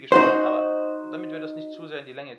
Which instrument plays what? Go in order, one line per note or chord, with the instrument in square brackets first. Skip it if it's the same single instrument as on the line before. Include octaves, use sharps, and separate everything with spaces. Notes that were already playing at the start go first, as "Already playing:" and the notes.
[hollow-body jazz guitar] D#4 F#4 C5